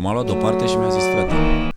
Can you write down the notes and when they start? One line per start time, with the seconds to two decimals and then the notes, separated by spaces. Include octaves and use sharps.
0.19 F#3 A3
0.97 D5
1.28 D#3 E3 A#3 D#4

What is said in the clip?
M-a luat deoparte și mi-a zis, frate,